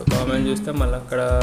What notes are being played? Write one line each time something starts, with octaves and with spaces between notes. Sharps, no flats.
C3
A#2
D4
C#4
G#3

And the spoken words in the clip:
కామెంట్ చూస్తే మళ్ళీ అక్కడ